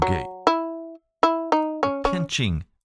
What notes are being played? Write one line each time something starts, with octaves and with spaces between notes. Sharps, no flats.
F#3
E4
E4
D#4
C#4
C#4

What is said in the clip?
gate. The pinching